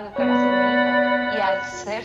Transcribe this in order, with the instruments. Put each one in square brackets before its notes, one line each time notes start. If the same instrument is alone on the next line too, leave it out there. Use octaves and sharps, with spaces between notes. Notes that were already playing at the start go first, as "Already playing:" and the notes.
[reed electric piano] B3 C#5 [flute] D5 [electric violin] F#5 B5